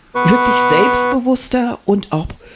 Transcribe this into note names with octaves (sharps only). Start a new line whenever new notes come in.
B3 B4 C#6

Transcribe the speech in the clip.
wirklich selbstbewusster und auch